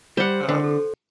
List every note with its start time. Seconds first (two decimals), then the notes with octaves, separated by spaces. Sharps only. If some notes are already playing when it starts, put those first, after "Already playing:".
0.17 G3 C5 F#5
0.49 D3
0.64 A4